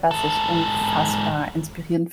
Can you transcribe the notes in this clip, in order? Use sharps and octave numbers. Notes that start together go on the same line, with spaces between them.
G#2 A4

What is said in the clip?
was ich unfassbar inspirierend